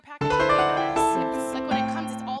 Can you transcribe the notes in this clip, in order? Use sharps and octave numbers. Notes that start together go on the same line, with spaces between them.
D3 A4 A5
B4 B5
E4 C5 C6
D5 D6
E4 F#5
E4 G5
E4 A4 A5
C4
C4
C4
A2 G5